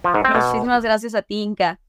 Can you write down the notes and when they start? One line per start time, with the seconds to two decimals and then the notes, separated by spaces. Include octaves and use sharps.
0.04 F3
0.14 G#2
0.25 C4
0.35 B2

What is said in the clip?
Muchísimas gracias a ti, Inca.